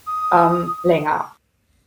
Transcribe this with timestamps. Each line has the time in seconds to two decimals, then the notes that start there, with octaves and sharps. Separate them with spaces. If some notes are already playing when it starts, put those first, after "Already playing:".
0.07 D#6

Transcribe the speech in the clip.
ähm, länger.